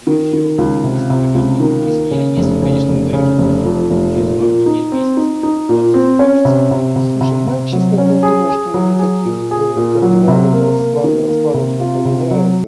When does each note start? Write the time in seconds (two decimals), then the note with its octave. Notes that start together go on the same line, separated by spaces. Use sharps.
0.07 D#3
0.33 D#3
0.58 C#2
0.84 C3
1.10 C3
1.34 C#2
1.60 D#3
1.86 A#3
2.11 C#3
2.37 F1
2.63 C#3
2.88 F1
3.13 C#3
3.38 F1
3.65 F2
3.90 F1
4.16 A#2
4.40 A#2
4.66 D#4
4.92 C4
5.17 D#4
5.43 D#4
5.69 A#2
5.94 C4
6.19 C#4
6.45 C3
6.71 C3
6.96 C3
7.21 C3
7.47 C3
7.73 F#3
7.98 C#4
8.23 G#4
8.49 G#4
8.74 F#3
8.99 G#4
9.25 A#2
9.51 G#4
9.76 A#2
10.02 F#3
10.28 C3
10.53 A#3
10.79 A#3
11.04 D#3
11.29 A#3
11.54 C3
11.80 F4
12.05 C3
12.31 F#3